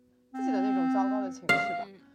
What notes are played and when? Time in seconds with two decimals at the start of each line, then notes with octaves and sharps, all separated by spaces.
0.34 C4
1.49 F5